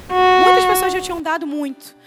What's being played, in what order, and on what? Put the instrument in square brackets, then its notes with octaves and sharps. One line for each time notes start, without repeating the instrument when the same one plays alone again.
[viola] F#4